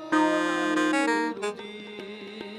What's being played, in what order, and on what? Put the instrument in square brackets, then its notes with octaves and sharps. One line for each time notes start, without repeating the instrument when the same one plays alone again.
[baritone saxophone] F3 [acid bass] D#4
[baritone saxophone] F3
C#4
A#3
G#3